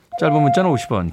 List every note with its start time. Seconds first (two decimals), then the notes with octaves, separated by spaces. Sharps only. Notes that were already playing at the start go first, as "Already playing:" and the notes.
0.12 F5
0.18 B4
0.24 F5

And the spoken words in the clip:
짧은 문자는 50원,